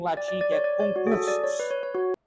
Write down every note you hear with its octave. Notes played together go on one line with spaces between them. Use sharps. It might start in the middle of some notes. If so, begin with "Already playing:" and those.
D5
D5
D5
C#5
D5
C#5
F#4
G#4
A4
D5
C#5
B4
C#5
C#5
F#4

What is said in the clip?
latim que é concursos.